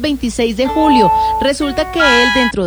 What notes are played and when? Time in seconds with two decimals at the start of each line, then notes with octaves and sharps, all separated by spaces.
0.65 D4 A4
1.61 F#4
2.00 G#5 B5 F6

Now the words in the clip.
26 de julio. Resulta que él, dentro